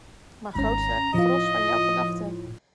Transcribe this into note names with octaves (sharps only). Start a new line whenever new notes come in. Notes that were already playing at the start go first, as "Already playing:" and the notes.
G#1 G#2 C#4 A#5
A2 F3 F4 D#5